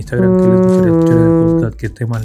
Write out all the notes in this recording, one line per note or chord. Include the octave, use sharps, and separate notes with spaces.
F#3
E3